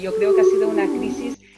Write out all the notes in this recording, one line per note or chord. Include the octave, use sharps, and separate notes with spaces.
A4
G4
F#4
G4
E4
E4
D4
B3
C#4
C#4